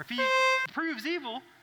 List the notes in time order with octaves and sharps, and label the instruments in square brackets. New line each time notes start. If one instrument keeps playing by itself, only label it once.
[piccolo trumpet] C5